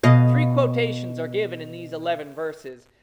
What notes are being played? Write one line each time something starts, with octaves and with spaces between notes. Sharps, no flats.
B2 D#5 F5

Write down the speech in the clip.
Three quotations are given in these 11 verses.